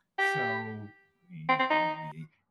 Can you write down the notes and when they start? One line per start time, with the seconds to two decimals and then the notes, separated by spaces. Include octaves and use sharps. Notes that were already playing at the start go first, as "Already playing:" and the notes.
0.18 G4
1.49 C4
1.59 C4
1.70 D#4